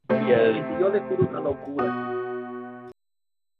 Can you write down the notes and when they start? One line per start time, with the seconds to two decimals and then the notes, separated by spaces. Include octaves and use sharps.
0.09 C3 A3 C4
1.79 B2 F#4 D#6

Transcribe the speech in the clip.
Y si yo le tiro una locura aquí,